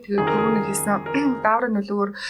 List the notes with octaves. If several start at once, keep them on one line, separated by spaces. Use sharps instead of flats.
F#1 F2 D#3 G#4
A#4
G#4
A#4